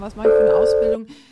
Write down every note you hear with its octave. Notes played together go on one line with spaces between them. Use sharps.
A4 C5 D5